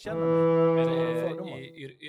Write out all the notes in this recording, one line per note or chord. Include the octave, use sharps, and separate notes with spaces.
E3